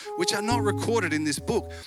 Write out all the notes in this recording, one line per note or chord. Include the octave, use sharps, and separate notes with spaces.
G#4
G#2 C#4
E2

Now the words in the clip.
which are not recorded in this book.